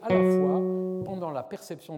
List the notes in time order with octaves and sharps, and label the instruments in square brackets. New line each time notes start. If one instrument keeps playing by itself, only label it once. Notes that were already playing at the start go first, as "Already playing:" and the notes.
[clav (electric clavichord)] F#3